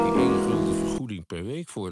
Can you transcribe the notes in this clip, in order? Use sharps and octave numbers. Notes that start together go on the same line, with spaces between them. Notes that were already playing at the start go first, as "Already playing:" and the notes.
Already playing: E3 G#3 A#3 F#4
G#3 C#4 F#4 B4
E3